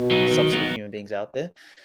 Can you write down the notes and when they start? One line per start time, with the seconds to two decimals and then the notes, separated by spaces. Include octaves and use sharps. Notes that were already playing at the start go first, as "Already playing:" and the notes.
Already playing: B2
0.11 F#3 B3 D#4
0.31 D#3
0.51 F#3 B3 D#4